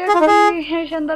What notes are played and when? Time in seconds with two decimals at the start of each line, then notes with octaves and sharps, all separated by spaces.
0.08 G#4
0.15 F4
0.21 D#4
0.27 G#4